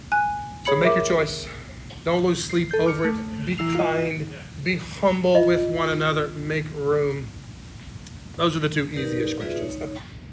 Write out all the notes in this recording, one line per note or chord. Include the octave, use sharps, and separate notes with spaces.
G#5 F#6
G#4 C#5 B5 C#7 F#7
A#4 E5 D6
C7
A4 G6
D6 F6 C#7
A3
E3 E4 E6 C7 F7
F4 D#5
F4 D#5
D#4 G4 A#4 B4 D5
F4 F#4 G#4 B4 D5 E5
D#4 C#5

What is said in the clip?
So make your choice. Don't lose sleep over it. Be kind. Be humble with one another. Make room. Those are the two easiest questions.